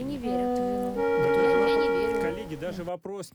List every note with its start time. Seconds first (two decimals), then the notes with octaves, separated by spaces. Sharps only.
0.23 B3
0.96 C#4 A#4